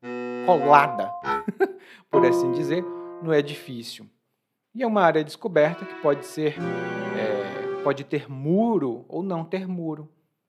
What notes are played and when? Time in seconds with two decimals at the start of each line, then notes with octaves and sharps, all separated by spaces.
0.04 B2
0.59 F5 C6
1.24 C#2 A5 E6 F#6
2.13 F3 D#5 B5
5.54 E4 F#4
6.56 B2 F3 G3 G#3 C#4 G4 C#5 F#6